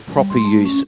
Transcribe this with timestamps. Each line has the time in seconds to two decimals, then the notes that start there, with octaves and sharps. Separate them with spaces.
0.13 G3
0.30 C6
0.45 A3
0.65 C#4